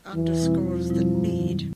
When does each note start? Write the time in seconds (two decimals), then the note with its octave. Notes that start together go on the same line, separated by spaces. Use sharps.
0.14 E2 E3
0.40 B2 G3 C4 E4
0.64 E2 F3
0.90 B2 G3 C4 E4
1.15 F#2
1.39 D#3 F#3